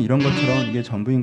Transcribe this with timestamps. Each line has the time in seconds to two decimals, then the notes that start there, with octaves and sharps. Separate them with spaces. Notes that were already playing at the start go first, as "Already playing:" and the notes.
0.20 C#3
0.25 E3
0.30 F#3
0.36 D4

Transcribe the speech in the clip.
이런 것처럼 이게 전부인